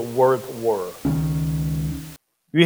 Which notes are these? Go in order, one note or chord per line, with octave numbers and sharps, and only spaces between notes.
C#2 D#3 C#4